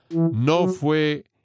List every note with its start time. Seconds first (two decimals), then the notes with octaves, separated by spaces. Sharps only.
0.12 E3
0.57 F#3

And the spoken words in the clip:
no fue